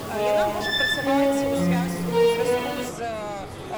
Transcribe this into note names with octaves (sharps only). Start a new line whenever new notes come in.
G#3
A6
C#4
F3
A#4
B3